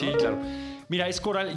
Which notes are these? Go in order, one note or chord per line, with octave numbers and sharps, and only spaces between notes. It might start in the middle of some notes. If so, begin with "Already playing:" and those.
D5
A#4
C#4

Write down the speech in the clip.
Sí, claro. Mira, es coral.